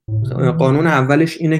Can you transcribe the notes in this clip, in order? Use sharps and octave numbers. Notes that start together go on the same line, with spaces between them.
A2
C3
E3
E3
D3
E3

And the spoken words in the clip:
قانون اولش اینه